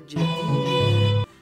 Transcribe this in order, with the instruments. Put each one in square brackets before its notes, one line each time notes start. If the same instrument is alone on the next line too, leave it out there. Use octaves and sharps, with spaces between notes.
[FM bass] E3 [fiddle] B4
[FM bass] C#3
[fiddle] B4
[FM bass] G#2